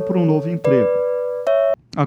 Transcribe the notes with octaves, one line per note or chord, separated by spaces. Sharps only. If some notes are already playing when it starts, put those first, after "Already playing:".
Already playing: A4 C#5
B4 D5
C#5 E5